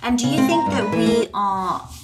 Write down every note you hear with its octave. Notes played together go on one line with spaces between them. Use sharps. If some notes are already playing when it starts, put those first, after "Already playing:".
C#3
C4
A#5
G2
B4
E3
A#3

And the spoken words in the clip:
And do you think that we are